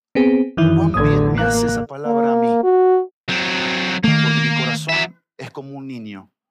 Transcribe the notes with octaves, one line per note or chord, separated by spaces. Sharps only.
B3 C4 G#4
F#2 D#3 E3 E4
A1 E2 D3 D#6 G#6
A#3 F#6
A#3
F#4
F#3 C4
D#3 A3 A#3
F#3 E5